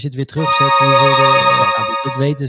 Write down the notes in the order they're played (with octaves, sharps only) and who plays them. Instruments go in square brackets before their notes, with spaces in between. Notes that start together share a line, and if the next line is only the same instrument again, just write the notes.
[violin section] C#5 A#5 D#6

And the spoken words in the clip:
je het weer terugzet, hoeveel er uh, gaat. Dus dat weten